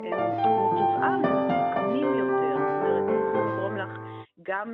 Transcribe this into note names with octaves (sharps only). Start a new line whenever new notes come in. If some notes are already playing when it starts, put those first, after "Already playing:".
Already playing: A3
D5
A2 F5
G5
A3
A5
F3
G5
C3 G5
F2 D5
F2 F5
C3 D5
C3 C5
C3 G4
D3 G4
G2 A4
A3 C5
A2 C5